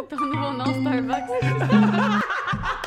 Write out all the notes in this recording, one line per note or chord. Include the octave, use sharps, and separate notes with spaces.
D6
A#2
C4
F#5
C3
G#3